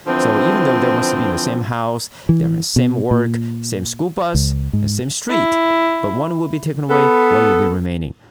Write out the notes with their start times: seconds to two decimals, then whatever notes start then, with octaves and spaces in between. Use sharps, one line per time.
0.07 D3 E3 F3 C4
2.29 E3
2.76 B2
3.11 A#2
4.35 C#2
4.73 G#2
5.29 E4
6.89 B3 A4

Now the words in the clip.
So even though they must be in the same house, they're in the same work, same school bus, and same street, but one will be taken away, one will be remaining.